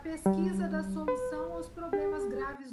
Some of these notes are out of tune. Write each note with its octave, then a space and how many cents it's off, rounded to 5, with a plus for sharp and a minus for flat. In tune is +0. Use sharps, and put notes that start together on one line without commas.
G3 -30
B4 +35
G4 +30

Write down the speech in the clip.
pesquisa da solução aos problemas graves